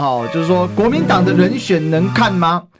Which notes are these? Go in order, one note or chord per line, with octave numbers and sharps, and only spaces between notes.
C#5 D#5 A5 D6
G#2
B2 D#3 F#3 D4 B4
G4
B2 A5 D6 D#6 F6